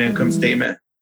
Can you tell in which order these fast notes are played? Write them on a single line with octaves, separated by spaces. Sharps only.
G#3 G3 E3 E4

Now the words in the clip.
income statement.